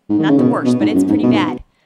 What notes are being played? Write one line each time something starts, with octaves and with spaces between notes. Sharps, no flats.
G#2
D#3
C#3
B2
B2
G#2
F#2
G#2
B2
G#2